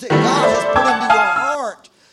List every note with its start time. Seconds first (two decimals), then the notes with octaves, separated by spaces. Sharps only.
0.10 D#3 F3 G3 A3 B3 E4
0.42 A4 C5 D5 E5 B5
0.76 G5 A5 D6 E6 G#6
0.88 F#5 A5
1.10 F5 G#5 A5 D#6 F6
1.36 E6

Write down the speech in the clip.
that God has put into your heart.